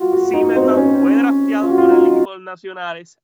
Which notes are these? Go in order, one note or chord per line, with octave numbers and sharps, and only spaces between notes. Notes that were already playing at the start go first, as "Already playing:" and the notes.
Already playing: F4 F#4
F#4
D#4
C4
C#4
F4
F#4
F4
D#4